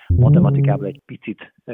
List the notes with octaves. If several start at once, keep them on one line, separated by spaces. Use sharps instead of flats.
F2
B2
D3
F3
C#3